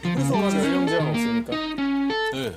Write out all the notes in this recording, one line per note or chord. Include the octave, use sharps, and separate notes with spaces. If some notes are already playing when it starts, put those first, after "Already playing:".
F3
C#3
G3
C#4
A4
D#3
A#3
D#4
C#4
A4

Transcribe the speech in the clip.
그래서. 연령 제한 없습니까? 네.